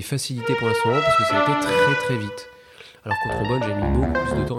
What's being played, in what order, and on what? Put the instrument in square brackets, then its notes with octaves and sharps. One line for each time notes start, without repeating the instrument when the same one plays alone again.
[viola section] A#4
E5
D4
B4
[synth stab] A5
A#1
A#5
D4
C#2
E2
C5
D2